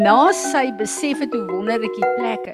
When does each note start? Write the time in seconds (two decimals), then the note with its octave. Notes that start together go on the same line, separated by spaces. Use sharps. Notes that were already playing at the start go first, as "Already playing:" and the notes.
Already playing: E5
0.09 C#4
0.26 F#4
0.44 C#4
0.62 C#4
0.79 C#4
0.97 F#4
1.14 D#4
1.32 A#4
1.49 F#4
1.67 A#4
1.85 F#4
2.02 B4 F#5
2.20 F#4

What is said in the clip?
na sy besef het hoe wonderlik die plek